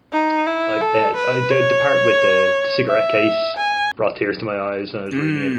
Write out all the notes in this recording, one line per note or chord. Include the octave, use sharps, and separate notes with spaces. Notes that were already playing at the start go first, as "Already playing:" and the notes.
D#4
E4
A4
B4
C#5
E5
G#5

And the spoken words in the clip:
like uh, I the, the part with the, the cigarette case brought tears to my eyes when I was reading it mm.